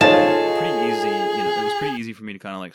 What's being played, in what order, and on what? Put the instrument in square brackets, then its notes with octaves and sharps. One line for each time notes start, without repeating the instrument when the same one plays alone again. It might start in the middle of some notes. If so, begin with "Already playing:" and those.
[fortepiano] D#4 C#5 [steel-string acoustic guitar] F4 A4 F5 [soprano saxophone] G#4 [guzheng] A5